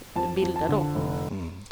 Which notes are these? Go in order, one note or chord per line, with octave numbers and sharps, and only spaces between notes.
F2 A5
F2
A5
D3
F1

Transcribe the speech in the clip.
bilder då. Mm.